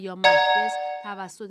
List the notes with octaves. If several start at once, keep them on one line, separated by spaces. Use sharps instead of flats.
D5 F#5 A#5 G#6